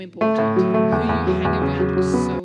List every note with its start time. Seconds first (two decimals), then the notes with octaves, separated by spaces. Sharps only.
0.21 A3
0.38 A2
0.56 F#3
0.74 A3
0.92 E2
1.09 E2
1.27 F#3
1.45 E2
1.62 C#3
1.79 F#3
1.97 F#3
2.14 B3